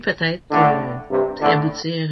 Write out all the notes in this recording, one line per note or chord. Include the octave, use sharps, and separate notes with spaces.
A2 D3
G2 C3
A2 D3